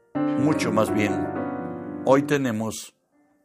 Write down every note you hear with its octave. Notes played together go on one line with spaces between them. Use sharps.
D3 C4 D4
G2
C#4 D#4
F3
G2 E4 F#4
F#4
D3 D#4 F4
D4
G2 B3 C#4
F3
G2
D3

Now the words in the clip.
mucho más bien. Hoy tenemos